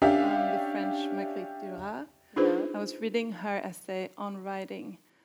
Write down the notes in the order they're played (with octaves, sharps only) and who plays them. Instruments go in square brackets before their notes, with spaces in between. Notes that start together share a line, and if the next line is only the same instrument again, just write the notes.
[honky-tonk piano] C#4 D4 G4 E5 F5
[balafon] D4 D#4 F4 G#4 B4 C5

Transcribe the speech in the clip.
um, the French Marguerite Duras. Yeah. I was reading her essay on writing,